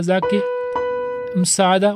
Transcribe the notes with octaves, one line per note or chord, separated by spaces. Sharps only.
B4 B5
B4 B5